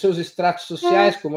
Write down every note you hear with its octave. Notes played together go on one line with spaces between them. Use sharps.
F4